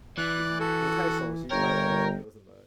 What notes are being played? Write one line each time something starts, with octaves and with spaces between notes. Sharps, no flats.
E3 D5 F#6
F#4 A4
G1 A#4 C#5 G5